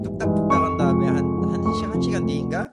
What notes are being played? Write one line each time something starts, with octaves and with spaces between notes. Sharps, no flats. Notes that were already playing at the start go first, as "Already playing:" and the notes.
Already playing: A#1 G#2 E3 G3
G#2 E3 G3
F2 C#6
C3 F3 G#3
F2
C3 F3 G#3
D2 C#6
C3 F3
D2